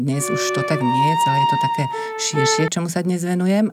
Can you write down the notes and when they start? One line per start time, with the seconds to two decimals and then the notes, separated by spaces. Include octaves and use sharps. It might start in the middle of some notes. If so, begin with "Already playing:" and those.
0.16 F#4 D5
0.84 A#5
1.91 A4
2.35 A4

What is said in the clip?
Dnes už to tak nie je, celé je to také širšie, čomu sa dnes venujem,